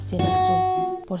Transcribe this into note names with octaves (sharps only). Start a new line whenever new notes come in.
F#4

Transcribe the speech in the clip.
cielo azul por